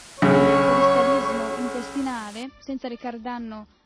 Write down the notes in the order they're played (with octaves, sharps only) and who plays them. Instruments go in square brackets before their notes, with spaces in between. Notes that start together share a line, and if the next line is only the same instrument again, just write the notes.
[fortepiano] B1 C#3 [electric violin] C#5